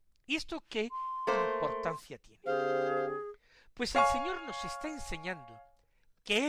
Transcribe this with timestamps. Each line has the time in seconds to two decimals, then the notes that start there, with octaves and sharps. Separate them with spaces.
0.91 C6
1.27 A3 A#3 C5
2.45 D3 C4 G4 G#4 C5 F5
3.95 C#5 F5 G#5 C#6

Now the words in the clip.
¿Y esto qué importancia tiene? Pues el Señor nos está enseñando que